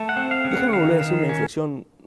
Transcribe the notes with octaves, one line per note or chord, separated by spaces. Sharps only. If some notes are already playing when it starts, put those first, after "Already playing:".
Already playing: A3
F#5
C4
F5
C#3
F#5
D#3 F5
D#3
C#4